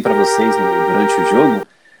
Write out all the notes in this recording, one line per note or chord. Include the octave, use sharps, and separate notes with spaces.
G4 A#4